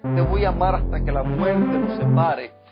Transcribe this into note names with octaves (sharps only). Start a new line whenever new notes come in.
C3
A#1
G1
F1
C#3
G3
C4
A3
C3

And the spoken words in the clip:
te voy a amar hasta que la muerte nos separe,